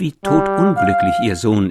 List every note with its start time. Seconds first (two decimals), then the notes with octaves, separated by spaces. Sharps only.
0.25 G3
0.77 F5